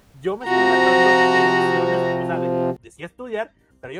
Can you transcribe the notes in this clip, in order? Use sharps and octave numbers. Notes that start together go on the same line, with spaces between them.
C3 F3 F#4 A#5